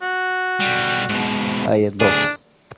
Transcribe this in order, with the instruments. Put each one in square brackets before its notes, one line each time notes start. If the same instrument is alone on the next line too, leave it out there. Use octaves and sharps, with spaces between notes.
[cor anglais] F#4
[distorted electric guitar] B1 G3
G#2 B2
[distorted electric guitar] D2 G#4 [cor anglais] D4